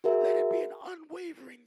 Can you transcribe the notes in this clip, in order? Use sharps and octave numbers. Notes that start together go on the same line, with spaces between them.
F#4 G#4 A#4 E5